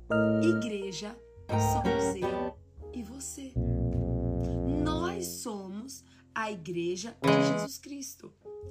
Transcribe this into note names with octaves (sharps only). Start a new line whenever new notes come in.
A2 A#4 D#5 F6
G#2 A3 A#4 D#5 G5 A#5
F#2 A2 C#4 G4 A#4 F#5
F2 B3 G4 C#5 D5 A5
B1 F2 A#2
C#3 E3 G#3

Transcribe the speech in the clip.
Igreja somos eu e você. Nós somos a igreja de Jesus Cristo.